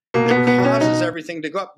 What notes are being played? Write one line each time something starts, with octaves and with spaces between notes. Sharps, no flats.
B2 A#3
B3
B2
B3
B2
C#4
B2 D#4